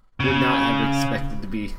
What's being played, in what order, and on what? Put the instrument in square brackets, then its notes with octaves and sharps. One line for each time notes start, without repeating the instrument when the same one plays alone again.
[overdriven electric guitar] C#3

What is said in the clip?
would not have expected to be.